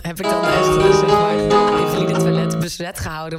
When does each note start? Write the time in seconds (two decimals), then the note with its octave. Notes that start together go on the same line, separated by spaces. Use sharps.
0.24 G#3 E4
0.43 D#3 F4
0.52 F#3 F#4
0.67 D#3
0.80 G3 G4
0.87 G#3
1.09 G#3 G#4
1.30 G#2
1.50 G#3 B3 G#4
1.72 D#3
1.93 A1
2.14 A1
2.35 A1